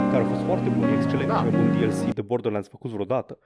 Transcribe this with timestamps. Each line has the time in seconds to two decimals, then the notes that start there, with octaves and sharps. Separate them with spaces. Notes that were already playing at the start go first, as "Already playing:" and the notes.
Already playing: B2 G3 A#3 C4 D4 D#4
0.83 G#2 D#3 F#3 A#3 C#4
1.53 C#4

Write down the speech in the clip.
care a fost foarte bun, e excelent, Da. da. cel mai bun DLC de Borderlands făcut vreodată.